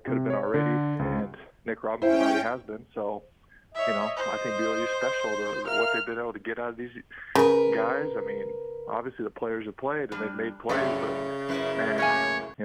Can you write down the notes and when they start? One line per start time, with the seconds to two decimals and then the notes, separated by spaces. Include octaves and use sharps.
0.07 C3
0.30 C#5
0.54 D3
0.99 C#2
2.02 C#4 E4 C5 G5
3.75 C#5 D#5 E5
4.17 C5
5.67 A#4 E5 F5 F6
7.35 C#3 A#4 B4
10.12 G3 D4
10.69 F#2 A2 C#3 A4 D5 E5
11.49 F#2 E4 B4
11.98 A2 A#3 C#5 G#5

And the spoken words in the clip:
could have been already, and Nick Robinson already has been. So, you know, I think is special. The, what they've been able to get out of these guys. I mean, obviously the players have played and they've made plays, but man, you